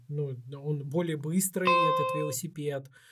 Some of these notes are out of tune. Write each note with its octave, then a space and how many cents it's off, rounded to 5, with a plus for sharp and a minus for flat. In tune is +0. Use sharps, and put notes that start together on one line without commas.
C5 -10